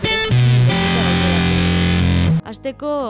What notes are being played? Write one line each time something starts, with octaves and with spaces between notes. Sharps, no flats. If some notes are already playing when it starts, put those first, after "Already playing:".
A4
B2
F2 G4